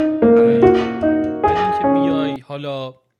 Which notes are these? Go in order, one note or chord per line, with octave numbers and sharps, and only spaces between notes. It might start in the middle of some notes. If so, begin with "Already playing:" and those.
Already playing: D#4
A#3
F#4
D#4
G#4
C#4